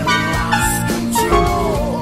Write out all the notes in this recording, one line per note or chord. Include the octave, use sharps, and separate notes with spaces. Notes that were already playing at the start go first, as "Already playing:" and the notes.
B5 D6 F#6 G6 A#6 C#7
G#5 A5 F6 F#6 A6
A4 A#5
G#1 F4 G4 G#4 C#6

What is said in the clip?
lost control.